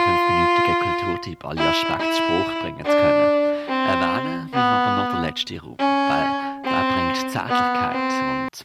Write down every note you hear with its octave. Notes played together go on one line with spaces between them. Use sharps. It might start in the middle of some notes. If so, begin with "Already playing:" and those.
Already playing: F4
E4
E4
D4
C4
B3
C#4
C4
B3
C4